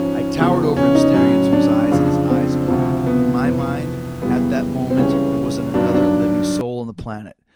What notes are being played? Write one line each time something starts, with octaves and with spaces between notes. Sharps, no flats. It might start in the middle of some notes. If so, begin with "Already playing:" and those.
Already playing: G#2 F3 C#4
E2 C#3 F3
C#4
D#4
A2 F#3 C#4
D4
F2 C#3 F3
C4
D2 C3 F3
B3
F2 C3 E3
F#2 C#3 E3 G3 B3
C4
C#2 C#3 E3 G3 C#4
G2 D#3 F#3 D4
D4